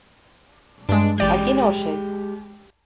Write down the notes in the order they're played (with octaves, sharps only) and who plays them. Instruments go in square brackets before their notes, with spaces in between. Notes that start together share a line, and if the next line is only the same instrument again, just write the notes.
[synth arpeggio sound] G2 G#3 [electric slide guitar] D4
[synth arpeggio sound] A1 D5 G6 [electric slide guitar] G#3 G4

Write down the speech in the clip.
¿A quién oyes?